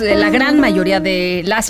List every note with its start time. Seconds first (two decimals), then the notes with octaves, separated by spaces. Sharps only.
0.11 D#4
0.35 C4
0.58 D#4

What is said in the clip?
Eh, La gran mayoría de las